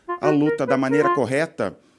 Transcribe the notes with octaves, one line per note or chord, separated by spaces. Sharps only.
F4
F#4
A#4
B4
A#4
F4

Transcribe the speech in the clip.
a luta da maneira correta,